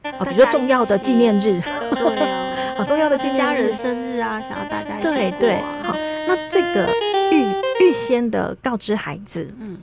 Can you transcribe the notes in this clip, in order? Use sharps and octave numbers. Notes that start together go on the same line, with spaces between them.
D4
C4
C4
D4
C4
C4
D4
A#3
C4
C4
C4
C4
C4
D4
C4
D4
C4
A#3
C4
D4
D#4
D4
C4
D4
C4
D4
C4
D4
F4
D#4
F4
A#4
G#4
G4
C5
A#4